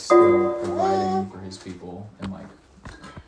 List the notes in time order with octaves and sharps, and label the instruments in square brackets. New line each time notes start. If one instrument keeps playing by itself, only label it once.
[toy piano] F4 D5 F#5 D#6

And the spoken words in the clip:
still providing for His people and like